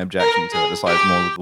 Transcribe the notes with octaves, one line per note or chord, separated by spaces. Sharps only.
A#4
G#4
G4